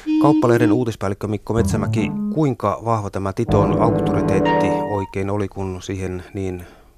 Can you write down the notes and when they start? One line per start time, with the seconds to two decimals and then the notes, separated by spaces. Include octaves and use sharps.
0.06 D#4
0.42 F4
0.59 D#4
1.57 E2 G2 G3
1.71 D3 A3
1.84 A2
1.98 D3 G#3 A3
2.11 G#3
3.49 G#1 E2 G2 D3
4.45 A#5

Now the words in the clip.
Kauppalehden uutispäällikkö Mikko Metsämäki, kuinka vahva tämä Titon auktoriteetti oikein oli, kun siihen niin